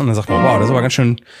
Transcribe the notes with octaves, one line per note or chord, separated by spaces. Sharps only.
F3 A#3 D4 F4 A#4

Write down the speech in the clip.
Und dann sagt man, wow, das ist aber ganz schön